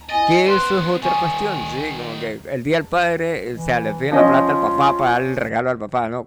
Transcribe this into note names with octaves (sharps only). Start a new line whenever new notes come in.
E4 D#5 G#5 A6
B3 B4 C5 C6 F#6
D#3 F4 G#5 C#6
E3
F3 C#4 F4 D#5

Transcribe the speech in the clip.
Que eso es otra cuestión, ¿sí? Como que el día del padre, o sea, le piden la plata al papá para dar el regalo al papá, ¿no?